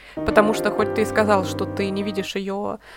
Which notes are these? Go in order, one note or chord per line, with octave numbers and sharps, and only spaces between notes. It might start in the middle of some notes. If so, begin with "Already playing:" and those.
D#3 D#4
D4
C4 F4
D#4
G4
C4 F4
G2 G4
C4 G4
G2
D#3
D#3
D#4
D#4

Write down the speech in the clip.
Потому что хоть ты и сказал, что ты не видишь ее